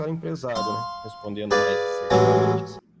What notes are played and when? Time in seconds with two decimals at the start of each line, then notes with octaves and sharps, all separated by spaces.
0.55 F5 C6
1.51 G#4 B4 D5 F5
2.10 A1 E3 F#3 G#3